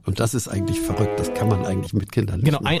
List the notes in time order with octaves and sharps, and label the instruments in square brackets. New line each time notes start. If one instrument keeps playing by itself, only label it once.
[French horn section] E4
G#2
B3